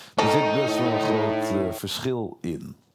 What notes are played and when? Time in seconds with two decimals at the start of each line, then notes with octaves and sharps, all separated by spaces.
0.18 D#3 D#4 A4 D#5
0.65 A2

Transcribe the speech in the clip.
er zit best wel een groot verschil in.